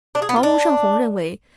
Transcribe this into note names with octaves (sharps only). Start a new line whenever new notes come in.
D4
G#4
B3
F4
D4